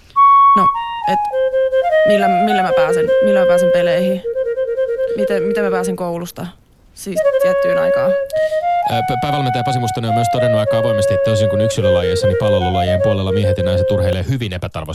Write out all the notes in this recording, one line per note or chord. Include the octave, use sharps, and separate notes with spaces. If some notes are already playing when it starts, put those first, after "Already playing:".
C#6
A#5
G#5
C5
C5
C5
F5
D#5
F5
F#5
C5
A#4
C5
A#4
C5
A#4
C5
A#4
C5
A#4
C5
A#4
C5
A#4
D#5
C#5
C5
C#5
D#5
D#5
F5
G#5
F#5
F5
D#5
C#5
A#4
C5
A#4
C5
A#4
C5
F#5
F5
D#5
C#5
A#4
C5
C5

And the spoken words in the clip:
no, et millä, millä, mä pääsen, millä mä pääsen peleihin, miten, miten mä pääsen koulusta siis tiettyyn aikaan. Päävalmentaja Pasi Mustonen on myös todennut aika avoimesti, että toisin kuin yksilölajeissa, niin palvelulajien puolella miehet ja naiset urheilee hyvin